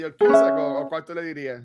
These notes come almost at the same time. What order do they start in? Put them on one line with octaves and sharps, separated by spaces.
G#4 B4 C#4 E5